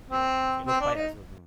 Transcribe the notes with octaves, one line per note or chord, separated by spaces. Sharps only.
C4
C4
D4
D#4